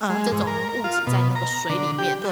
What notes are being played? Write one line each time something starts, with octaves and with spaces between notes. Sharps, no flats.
G#3
G#2
A#4
A#4
F4
B2
A#5
D3
G4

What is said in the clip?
这种物质在那个水里面，uh.